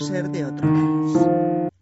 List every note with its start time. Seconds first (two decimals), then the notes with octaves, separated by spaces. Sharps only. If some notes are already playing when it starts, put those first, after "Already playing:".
Already playing: D3
0.63 D#3
1.15 F3